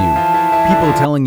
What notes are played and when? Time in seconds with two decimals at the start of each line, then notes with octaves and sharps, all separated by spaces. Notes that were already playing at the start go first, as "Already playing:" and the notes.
Already playing: E3 E4 A5
0.16 F3 F4
0.34 E3 E4
0.52 E3 E4
0.70 D3 D4
0.84 E4
0.87 F3 F4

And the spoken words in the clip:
you people telling